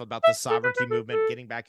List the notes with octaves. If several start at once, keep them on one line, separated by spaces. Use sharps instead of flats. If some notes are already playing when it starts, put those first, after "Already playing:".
E5
A4
B4
B4
A4
A4